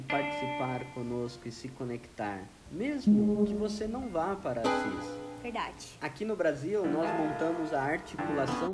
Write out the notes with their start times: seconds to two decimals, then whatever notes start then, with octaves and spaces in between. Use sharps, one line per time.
0.10 D4
3.07 G#3
4.64 C4 D4 G#4 B4 G5 G#5
6.84 E3 F3 G3 B3
7.03 A1 G#3 F4 A#4 G#5 A5
8.19 G2 D3 E3 F3
8.48 B3 C#4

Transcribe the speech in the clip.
participar conosco e se conectar, mesmo que você não vá para Assis. Verdade. Aqui no Brasil, nós montamos a Articulação